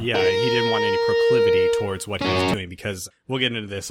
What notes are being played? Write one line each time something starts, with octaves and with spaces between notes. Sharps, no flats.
A#4
F#3 C#4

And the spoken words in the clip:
yeah. he didn't want any proclivity towards what he was doing because we'll get into this